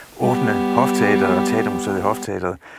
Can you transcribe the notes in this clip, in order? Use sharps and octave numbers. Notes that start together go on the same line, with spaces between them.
G3 B3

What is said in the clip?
åbne Hofteateret og Teatermuseet i Hofteateret